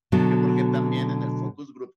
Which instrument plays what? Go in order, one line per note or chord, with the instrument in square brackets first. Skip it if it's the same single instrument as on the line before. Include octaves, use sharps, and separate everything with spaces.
[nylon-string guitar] B2 D3 F#3 A3 F#4